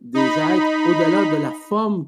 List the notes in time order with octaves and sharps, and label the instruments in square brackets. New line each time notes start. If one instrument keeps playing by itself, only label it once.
[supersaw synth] D#4 B5